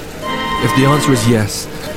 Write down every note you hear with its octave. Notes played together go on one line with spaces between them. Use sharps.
E3 A3 C4 A#5 C6
D3 G3 C4 D#4
F3 A3 D4